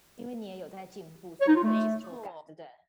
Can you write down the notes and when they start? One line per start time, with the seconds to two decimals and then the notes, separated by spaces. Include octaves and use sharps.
1.40 C#5
1.48 D#4
1.55 F4
1.63 A3